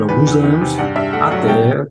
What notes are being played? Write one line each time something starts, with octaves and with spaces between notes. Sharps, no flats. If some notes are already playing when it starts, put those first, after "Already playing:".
Already playing: D#3
E2 B4
E2
D#3
C3
G2 F#5
G2 E5
A3 F#5
F#3 F#5
B2 G5